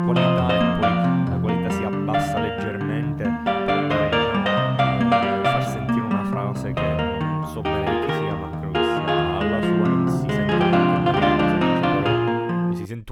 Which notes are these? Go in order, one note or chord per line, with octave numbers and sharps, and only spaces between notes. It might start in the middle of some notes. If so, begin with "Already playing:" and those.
Already playing: F3
C3 C5 D#5
F2
C5 D#5
A#3
F3 D5 F5
C3
F2
A#3
G3
D3
D#2 D5 F5
A#3
G3
D3
D#2
A#3
G3 D5 F5
D3 D5 F5
D#2 C5 D#5
A#3 A#4 D5
G3
C5 D#5
C3
C2 D5 F5
A#3
D5 F5
G3
C3 D5 F5
C2
A#3
G3
C3
C2
D#2 C5 D#5
A#3
D#3
D#2
D#2 D#4 G4
A#3 F4 G#4
G#4
D#3 G4 A#4
D#2
D#2
A#3 F4 G#4
D#3
F4 G#4
D#2
G#3
F3
C3
D2
G#3
F3 G#4
G4
C3 D4 F4
D2
F4
G#3 G4
D4 F4
F3 D4
C3 C4 D#4
D2 D4 F4
A#2 F4 G#4
A#3
F3